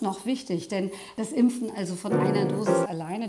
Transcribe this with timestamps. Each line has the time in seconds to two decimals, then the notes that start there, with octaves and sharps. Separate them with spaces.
2.10 B2 D3 F3 A#3 B3
2.66 E3 F3 C#4 G4 A#4 C5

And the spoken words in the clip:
noch wichtig, denn das Impfen also von einer Dosis alleine,